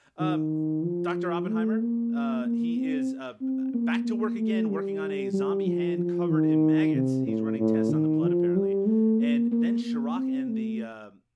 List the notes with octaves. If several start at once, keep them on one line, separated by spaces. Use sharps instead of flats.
D#3
F3
A3
A#3
A#3
C4
C4
A#3
A#3
A3
G3
G3
F3
F3
D#3
C3
A2
A2
D#3
F3
G3
A3
A#3
A#3
A#3
C4
A3